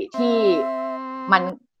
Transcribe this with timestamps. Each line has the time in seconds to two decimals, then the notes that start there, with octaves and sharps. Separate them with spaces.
0.14 C4 E5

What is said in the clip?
ที่มัน